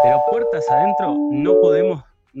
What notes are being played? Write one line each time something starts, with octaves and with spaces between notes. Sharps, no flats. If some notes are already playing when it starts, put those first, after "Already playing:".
Already playing: D5 F#5 A5
A#4
D5 F#5 A5
D4
F#4 A4 C#5